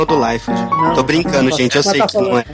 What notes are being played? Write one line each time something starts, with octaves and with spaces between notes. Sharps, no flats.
A#1 A#5
A#2 F#3
C#6
B5
D#2 A#5
D#3 F#3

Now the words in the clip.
o do Liefeld. Não, Tô brincando, mas- gente, eu sei tá que não é.